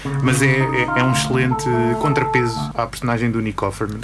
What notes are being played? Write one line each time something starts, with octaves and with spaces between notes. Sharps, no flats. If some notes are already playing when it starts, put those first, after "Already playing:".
C#3
C#3
D#4
F4
D2
A4
A3
A4
D2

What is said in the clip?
mas é, é, é um excelente contrapeso à personagem do Nick Offerman.